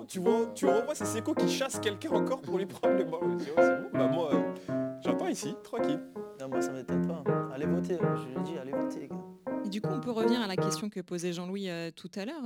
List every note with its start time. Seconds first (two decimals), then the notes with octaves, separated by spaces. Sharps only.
0.26 A#3
0.63 C#4 G#4 C5 F5
1.00 G#2
1.37 F3 C4 D#4 A#4
1.74 G#2
2.11 F3 C4 D#4 A#4
2.47 F3
2.84 C4 F4 C5 F5
3.21 F3
3.57 C4 F4 C5 F5
3.94 C3
4.31 F#3 C#4
4.68 C3
5.05 F#3 C#4
5.42 G#3
5.79 C4 F4
6.16 G#3
6.52 C4 F4
6.89 F2
7.26 D#3 G#3
7.63 F2
8.00 D#3 G#3
8.36 F#3
8.73 C4 D#4
9.10 F#3
9.47 C4 D#4
9.84 D#3
10.20 A#3 F4
10.58 D#3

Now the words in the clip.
oh, tu, vois, tu revois, c'est Seco qui chasse quelqu'un encore pour lui prendre le ballon. Je me dis, ouais, c'est bon, bah moi, euh, j'attends ici, tranquille. Non, moi, ça m'étonne pas. Allez voter. Moi, je l'ai dit, allez voter, les gars. Du coup, on peut revenir à la question que posait Jean-Louis euh, tout à l'heure,